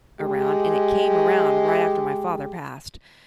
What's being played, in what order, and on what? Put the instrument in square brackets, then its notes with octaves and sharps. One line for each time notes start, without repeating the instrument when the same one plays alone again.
[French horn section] G#3 G4